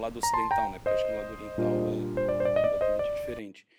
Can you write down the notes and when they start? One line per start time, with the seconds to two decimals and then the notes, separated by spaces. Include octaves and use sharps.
0.23 A#5
0.33 A5 C6
0.51 G5 A#5
0.86 C5 D#5
1.58 A#2 G3 D4 F4
2.17 C5
2.29 D5
2.40 C5
2.45 D5
2.56 D#5
2.64 D5
2.81 C5 D#5
2.99 D5